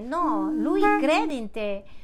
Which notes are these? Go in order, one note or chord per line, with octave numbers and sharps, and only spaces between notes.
D#4
G#4